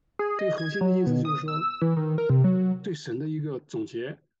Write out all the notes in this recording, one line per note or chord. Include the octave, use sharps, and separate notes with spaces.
G#4
D#5
G#6
F#3
B2
D#6
E6
E3
D#3
A#4
C3
F#3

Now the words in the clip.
这个核心的意思就是说，对神的一个总结，